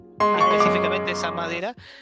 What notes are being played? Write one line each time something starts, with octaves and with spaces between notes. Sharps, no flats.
G#3 C6
G#3 C#6
G#3
D6
F#2